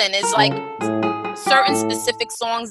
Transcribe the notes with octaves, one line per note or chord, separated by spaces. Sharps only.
A#4
C#3
A4
A2 G#4
G#4
G#4
G4
A2 A4